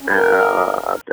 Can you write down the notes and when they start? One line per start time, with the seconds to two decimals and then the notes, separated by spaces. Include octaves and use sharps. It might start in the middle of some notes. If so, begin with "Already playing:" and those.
0.01 C#4
0.08 B4
0.14 A#4